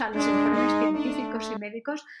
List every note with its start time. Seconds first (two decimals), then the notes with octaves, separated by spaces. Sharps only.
0.17 G#3 D4
0.55 D#4
0.94 A3 D4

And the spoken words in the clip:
a los informes científicos y médicos,